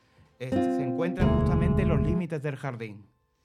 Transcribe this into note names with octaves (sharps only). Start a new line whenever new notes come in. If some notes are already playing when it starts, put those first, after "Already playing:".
C4 F4
E1 D2 E3 G#3 A#3